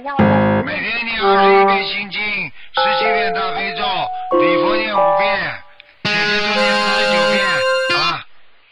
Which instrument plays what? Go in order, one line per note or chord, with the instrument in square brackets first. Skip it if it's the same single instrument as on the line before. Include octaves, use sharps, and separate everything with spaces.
[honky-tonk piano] G#1
[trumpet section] G3 G4
[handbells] C5 G#5 A5 E6 F#6
A4 F5
F#5
D#4 F4 C5 C#6
D5 G5 G#5 B5 D6
[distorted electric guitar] G#3
[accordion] C5 F6
[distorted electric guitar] F4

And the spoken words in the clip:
要要。每天念二十一遍心经，十七遍大悲咒，礼佛念五遍，姐姐咒念四十九遍，好了。